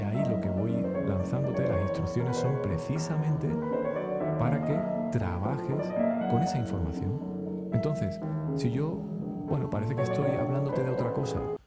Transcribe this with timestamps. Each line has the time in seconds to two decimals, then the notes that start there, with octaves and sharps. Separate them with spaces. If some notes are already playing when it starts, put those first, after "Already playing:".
Already playing: G1
0.15 E5
0.19 F#1 D#5
0.44 F#1
0.57 D5
0.69 F#2
0.84 C5
0.95 C#3 C#5
1.19 F#1 D5
1.44 F#1 D5
1.54 C#5
1.63 C5
1.70 E2 C#5
1.95 E2
2.20 B2 A#4
2.28 B4
2.37 C5
2.45 G#3 C#5
2.70 E2
2.96 E2
3.20 D#2
3.45 A#3 A#4
3.62 B4
3.71 D3 C5
3.85 C#5
3.96 F#3 D5
4.20 D#2 E5
4.45 A#3 F5
4.62 D#5
4.70 B1 E5
4.95 A#3
5.21 A2
5.45 F3
5.71 B1
5.79 D5
5.90 D#5
5.96 A#3 E5
6.10 F5
6.21 F#1 F#5
6.46 F#1
6.71 F2
6.97 D3
7.21 F#1
7.47 F#1
7.72 E1 E5
7.97 E1
8.22 D#2
8.48 C#3
8.72 E1
8.97 E1
9.22 A#1
9.48 A3
9.72 A#2
9.97 F#3 C#5
10.10 D5
10.22 A#1 C#5
10.48 A3
10.69 B4
10.73 A1 C5
10.91 C5
10.98 A1 B4
11.23 A2 G#4
11.37 G#4